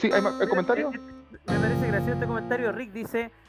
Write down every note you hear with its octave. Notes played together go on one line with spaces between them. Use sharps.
C4
A1 F#2 A#2 C#3 F3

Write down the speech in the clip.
¿Sí? ¿Hay, comentarios? Este, me parece gracioso este comentario. Rick dice,